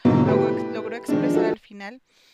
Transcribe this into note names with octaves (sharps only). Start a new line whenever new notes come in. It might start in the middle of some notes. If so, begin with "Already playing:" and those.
G#2 B2 D3 E3 F#3 A#3
A3 E4 G4 B4
D#3 F3 G#3 D4
D#4 F#4 A4